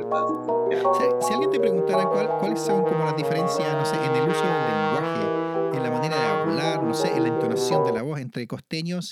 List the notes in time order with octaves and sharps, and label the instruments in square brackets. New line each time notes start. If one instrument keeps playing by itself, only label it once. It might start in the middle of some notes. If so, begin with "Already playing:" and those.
Already playing: [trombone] A#2 [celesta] G#4
[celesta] D#5 G5 C#6
[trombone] B2 [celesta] D#4
[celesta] A#4 E5 A#5
G4
C#5 G5 A#5 C#6
B4
E5 G#5 C#6
[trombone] C#3 [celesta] G4
[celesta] A#4 C#5
[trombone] D#3 [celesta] G4
[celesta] C#5 E5 G#5 C#6
[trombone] D#3 [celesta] B4
[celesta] E5 G#5
[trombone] D#3 [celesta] E4
[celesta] A#4 E5 G#5
[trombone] D#3 [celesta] B4
[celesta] D#5 A#5
[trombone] C#3 [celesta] A#4
[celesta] D#5 G5 C#6
[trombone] D#3 [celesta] C#5
[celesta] E5 A#5
E4
A#4 D#5 G#5
[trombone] D#3 [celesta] G#4
[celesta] D#5 G#5
B4
G5 C#6
[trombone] E3 [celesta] D#4
[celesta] G4 A#4 D#5
E4
G4 B4 G5
[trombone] D#3 [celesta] B4
[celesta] D#5 A#5
[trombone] D#3 [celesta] D#4
[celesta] G#4 D#5 A#5 C#6
[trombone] E3 [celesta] E4
[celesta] G4 B4 D#5 G#5
[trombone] D#3 [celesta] E4
[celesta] G#4 C#5 G#5
E4
G4 B4
[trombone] B2 [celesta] G4
[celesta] A#4 C#5 G5 B5